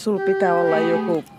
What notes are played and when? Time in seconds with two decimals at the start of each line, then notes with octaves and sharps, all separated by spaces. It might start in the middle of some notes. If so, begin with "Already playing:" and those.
0.15 G4
0.68 A3 B3 G#4